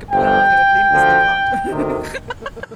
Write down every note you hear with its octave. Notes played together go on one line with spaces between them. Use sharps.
G1 F2 C3 G5
D2 D3 F3
D2 C3 D#3